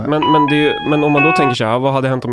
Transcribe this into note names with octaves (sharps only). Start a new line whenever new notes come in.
B5
G#5
F#4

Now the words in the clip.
var... Men, men, det ju- men om man då tänker så här, vad hade hänt om